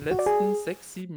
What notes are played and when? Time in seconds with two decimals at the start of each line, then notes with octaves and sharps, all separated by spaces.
0.11 F#4
0.19 D5
0.26 G#4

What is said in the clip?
letzten sechs, sieben